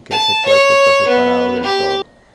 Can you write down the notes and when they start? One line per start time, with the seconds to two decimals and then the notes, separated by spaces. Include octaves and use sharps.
0.11 A5
0.45 C#5
1.07 B3
1.63 G4